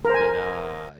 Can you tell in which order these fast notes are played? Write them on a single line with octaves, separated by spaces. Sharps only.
A#4 C5 G#5